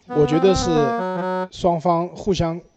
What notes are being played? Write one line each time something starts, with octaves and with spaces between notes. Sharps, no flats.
B3
C4
B3
C4
B3
A#3
F#3
F3
F#3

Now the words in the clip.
我觉得是双方互相